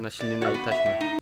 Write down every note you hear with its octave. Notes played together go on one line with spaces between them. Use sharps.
D5
F#4
B3
E5
A2
D#4